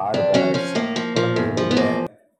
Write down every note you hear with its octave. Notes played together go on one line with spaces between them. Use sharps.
F2 D4
F#3 C#4
F3 C#4
A2 A#3
F3
F3
E2
F3
B3
E2 A#3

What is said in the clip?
ஆறு பேர் ஆயிடுச்சு குழந்தைகள் இல்லை.